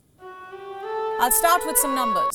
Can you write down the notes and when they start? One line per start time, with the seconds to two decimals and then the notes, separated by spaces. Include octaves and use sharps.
0.20 F#4
0.52 G4
0.83 A4
1.15 A4
1.47 B4
1.79 C#5